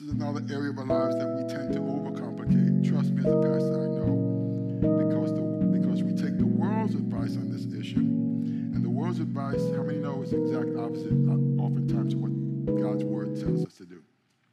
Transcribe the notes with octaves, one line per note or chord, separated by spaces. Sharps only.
A#2 G#3 B3
B3 E4 B4 E5
E3 G#3 C#4 G#4
C#3 F#3 A#3
A#3 E4 A#4 D#5
A#2 F#3 C#4
E3 G#3 D#4 A#4 D#5
D#3 F#3 A#3 C#4
A#2 G#3 B3 F#4
B2 G#3 C#4
E3 A#3 C#4
B2 F#3 A#3 C#4
E3 G#3 C#4 G#4 B4
B3 D#4 A#4
C#3 F#3 A#3
G#3 C#4 E4
G#3 D#4 G#4 B4
E3 G#3 C#4 F#4